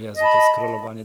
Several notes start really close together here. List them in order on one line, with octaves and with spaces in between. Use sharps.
D#5 A5 B5